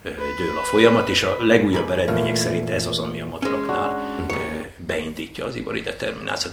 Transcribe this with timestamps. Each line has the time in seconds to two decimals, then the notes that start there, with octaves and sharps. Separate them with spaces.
0.19 B4
1.73 C2 G#2 B5
2.08 A#2 E3 A3 F5
3.42 G#3 C#4
3.69 D4 F#4
4.30 D#2 C#5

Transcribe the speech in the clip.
dől a folyamat, és a legújabb eredmények szerint ez az, ami a madaraknál uh-huh. beindítja az ivari determinációt.